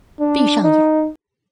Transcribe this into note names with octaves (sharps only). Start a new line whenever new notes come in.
D4
D#4